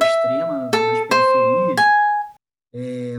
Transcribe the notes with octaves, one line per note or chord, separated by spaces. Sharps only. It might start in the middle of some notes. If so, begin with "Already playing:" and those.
E5
A4
C5
G#5